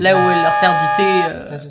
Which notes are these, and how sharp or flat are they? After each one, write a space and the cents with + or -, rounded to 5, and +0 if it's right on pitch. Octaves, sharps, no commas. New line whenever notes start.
D5 +40 G#5 +0